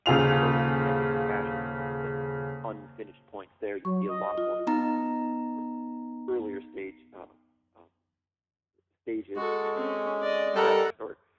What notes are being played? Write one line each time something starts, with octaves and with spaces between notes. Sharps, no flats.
D#1 C#3 F4 F7
F#3 C#6
D#5
F4
B3 D#4 A#5
G#3 F#4 A4
C4 C#4
D5 D#5
G3 A4 A#4 F#5 A#5